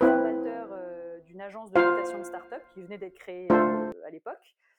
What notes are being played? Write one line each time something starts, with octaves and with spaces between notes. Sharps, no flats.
C4 E4 B4
F4 C5 F5
A3 D4 F4 A4 C5